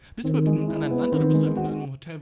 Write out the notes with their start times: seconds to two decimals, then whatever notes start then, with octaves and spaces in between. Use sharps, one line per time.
0.24 D#3 C4
0.47 G#3
0.68 E4
0.91 B3
1.12 D#3 C4
1.34 G#3
1.57 F#4